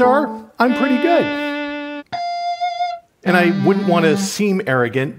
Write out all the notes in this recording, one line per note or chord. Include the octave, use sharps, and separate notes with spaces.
A3
D4
F5
G3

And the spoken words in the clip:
are I'm pretty good. And I wouldn't want to seem arrogant